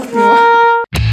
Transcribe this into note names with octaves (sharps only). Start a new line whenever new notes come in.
A#4